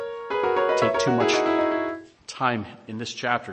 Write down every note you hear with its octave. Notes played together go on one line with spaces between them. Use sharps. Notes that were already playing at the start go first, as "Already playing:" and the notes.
Already playing: A#4 C#5
G#4 B4
F#4 A#4
A#4 C#5
B4 D#5
C#5 E5
A#4 C#5
F#4 A#4
E4 G#4
D#4 F#4
E4
D#4
E4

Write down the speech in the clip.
take too much time in this chapter.